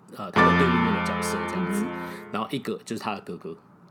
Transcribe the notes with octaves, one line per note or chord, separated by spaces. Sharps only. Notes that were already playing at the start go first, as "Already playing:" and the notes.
F2 G#3 A4 D6 A6